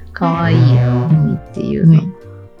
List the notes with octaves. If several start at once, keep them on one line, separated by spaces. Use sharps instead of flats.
C4
F3
A2
B2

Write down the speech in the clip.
かわいい。うんぬいっていうの。